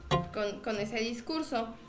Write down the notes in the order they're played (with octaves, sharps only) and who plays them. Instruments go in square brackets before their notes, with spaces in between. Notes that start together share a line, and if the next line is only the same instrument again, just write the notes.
[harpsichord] F3 F4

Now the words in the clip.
con, ese discurso.